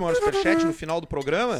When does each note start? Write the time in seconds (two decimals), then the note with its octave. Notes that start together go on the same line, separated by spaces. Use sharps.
0.09 B4
0.21 G#4
0.32 G4
0.44 E4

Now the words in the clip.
maior superchat no final do programa.